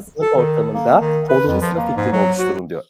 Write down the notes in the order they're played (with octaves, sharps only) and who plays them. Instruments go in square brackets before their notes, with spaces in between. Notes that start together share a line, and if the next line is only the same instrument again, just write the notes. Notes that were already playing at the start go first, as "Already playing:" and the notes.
[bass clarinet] A4
D#3
A#3
D#3
B4
F2
F3
A#3
G#2
F#3
F#4